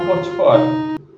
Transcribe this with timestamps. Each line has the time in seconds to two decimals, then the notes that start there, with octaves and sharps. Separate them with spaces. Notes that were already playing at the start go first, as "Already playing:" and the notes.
Already playing: F4
0.51 D#4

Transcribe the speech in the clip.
portfólio.